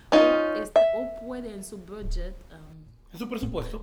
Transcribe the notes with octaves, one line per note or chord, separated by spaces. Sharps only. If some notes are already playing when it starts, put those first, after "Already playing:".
C#4 D#4 F4
E5